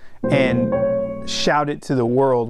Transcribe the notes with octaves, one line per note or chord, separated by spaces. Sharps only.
C2 B2 F#3 A3 C5
C5
C#5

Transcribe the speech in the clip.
and shout it to the world.